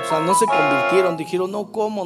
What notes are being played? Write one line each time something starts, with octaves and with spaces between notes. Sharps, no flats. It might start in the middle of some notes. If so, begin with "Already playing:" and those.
Already playing: C4 F4 A#4 C#5 E5
A#5
B5
C4 F4 A#4 C#5 E5 G#5